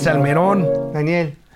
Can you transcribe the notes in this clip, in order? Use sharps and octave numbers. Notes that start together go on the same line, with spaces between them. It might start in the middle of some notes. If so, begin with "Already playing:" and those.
Already playing: C3 F3 A#3 C#4
C#5 F5
C#3 E3 A#3 C#4 A#4 C#5